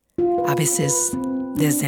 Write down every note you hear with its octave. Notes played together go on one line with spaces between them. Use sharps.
F4
B4
B4
C4
D4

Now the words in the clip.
A veces desde